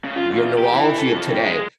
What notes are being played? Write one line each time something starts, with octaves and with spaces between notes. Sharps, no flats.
C#3
F4
E2
G4
E3
A4
F2
G#3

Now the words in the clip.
your neurology of today